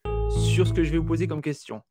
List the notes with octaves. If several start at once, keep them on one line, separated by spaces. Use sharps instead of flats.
A1 G#4
A2 E3
A1 E4
A2 E3